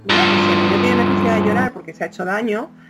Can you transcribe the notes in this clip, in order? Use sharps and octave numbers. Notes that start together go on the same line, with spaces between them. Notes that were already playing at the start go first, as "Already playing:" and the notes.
G2 F3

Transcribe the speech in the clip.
Bueno, pues si el niño tiene necesidad de llorar porque se ha hecho daño,